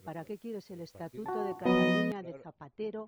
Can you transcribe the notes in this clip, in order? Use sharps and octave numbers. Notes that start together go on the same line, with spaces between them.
F#4 A5
F3 F#3 B3 D#5